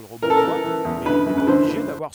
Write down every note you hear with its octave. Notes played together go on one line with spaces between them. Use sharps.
E3 A#4
A4
A#4
E3
E3
E2
D3 B4
F#2
B4
D3 C5
D3